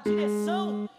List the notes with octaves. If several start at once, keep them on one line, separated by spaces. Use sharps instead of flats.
G#3